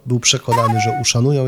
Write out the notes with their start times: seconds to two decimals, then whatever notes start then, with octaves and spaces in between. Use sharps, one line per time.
0.52 A#5
0.57 C6
0.63 C#6
0.68 G#5
0.74 F#5